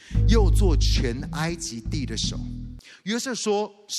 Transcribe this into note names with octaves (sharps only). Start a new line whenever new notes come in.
G#1 D2
E3 F#3
E4
A1
E1 B3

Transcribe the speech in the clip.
又做全埃及地的首。约瑟说